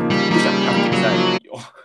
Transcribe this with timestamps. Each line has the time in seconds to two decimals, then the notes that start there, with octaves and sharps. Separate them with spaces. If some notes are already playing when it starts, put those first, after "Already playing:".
Already playing: C#3 F3 A#3 D#4
0.10 C#3 G3
0.31 F3 G3 A#3 D#4
0.52 C#3
0.72 F3 A#3 D#4
0.92 C#3 F#3
1.12 F3 A#3 D#4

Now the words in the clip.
不想看比赛的理由，